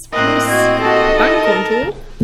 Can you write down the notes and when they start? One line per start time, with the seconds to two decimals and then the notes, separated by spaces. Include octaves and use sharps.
0.13 A2 A#3 C4 A#4 D#5 F#6
0.49 F#4 D#5 G#6
0.81 F#4 G4 A4 D#5
1.12 D#4 E4
1.43 A#4 A5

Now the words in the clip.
plus Bankkonto,